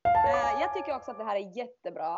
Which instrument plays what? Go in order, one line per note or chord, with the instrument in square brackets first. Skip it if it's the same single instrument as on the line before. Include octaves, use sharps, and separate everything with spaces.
[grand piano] F5
A5
C#5
D6
G#5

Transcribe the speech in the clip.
Uh, jag tycker också att det här är jättebra.